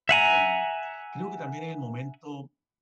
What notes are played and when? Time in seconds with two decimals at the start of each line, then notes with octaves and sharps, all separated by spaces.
0.09 E5 F#5 G#5 A#5